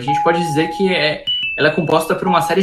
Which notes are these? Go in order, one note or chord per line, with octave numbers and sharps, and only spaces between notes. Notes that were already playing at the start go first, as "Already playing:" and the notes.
G#5
F#7
E7
G#5